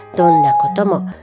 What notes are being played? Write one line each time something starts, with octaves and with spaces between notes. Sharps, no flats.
G#5
F#3